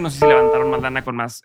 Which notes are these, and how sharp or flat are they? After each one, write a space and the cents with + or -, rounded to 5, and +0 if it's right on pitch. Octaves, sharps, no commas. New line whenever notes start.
A4 +25 D#5 -45